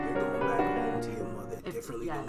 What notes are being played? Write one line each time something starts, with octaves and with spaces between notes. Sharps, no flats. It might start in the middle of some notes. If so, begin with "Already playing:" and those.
Already playing: C#3 D4 F#4
G3 A#4 C#5
C#5
C#3 G4 B4
D4 F#4
G3
A#3
A#2
F#3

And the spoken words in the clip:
You're going back home to your mother If- differently yes.